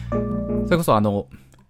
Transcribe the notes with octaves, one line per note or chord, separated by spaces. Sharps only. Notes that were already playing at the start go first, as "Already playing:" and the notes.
Already playing: A#1
A#2 G#3 D5
A#1
A#2 G#3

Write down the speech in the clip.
それこそあの、